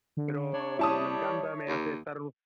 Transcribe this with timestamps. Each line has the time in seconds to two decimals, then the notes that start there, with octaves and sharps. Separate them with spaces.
0.17 D3
0.53 D4 C#5
0.79 G3 E4 A5 D#6
1.68 D#2